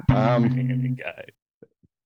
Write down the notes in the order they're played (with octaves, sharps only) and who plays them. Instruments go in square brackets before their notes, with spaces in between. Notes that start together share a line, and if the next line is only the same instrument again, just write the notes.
[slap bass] C3 B3